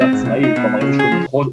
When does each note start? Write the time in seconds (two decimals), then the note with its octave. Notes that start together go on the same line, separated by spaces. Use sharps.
0.01 C4
0.13 G#2
0.25 C2
0.43 D#4
0.56 B2
0.81 C#3
0.99 G#4
1.12 F3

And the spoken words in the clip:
עצמאי, כלומר איזשהו מחוז,